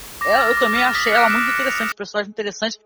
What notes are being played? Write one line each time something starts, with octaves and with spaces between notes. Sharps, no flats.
D6 A#6
A6
F6
A#6
D6
F6
D#6 B6
C#7
F#6
D7
D#6 E7
F#6
D6 F7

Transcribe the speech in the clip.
Ela, eu também achei ela muito interessante, personagem interessante.